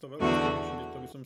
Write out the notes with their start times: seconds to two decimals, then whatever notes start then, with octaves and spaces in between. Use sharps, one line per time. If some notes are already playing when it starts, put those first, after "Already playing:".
0.20 E2 D3 A3 F#4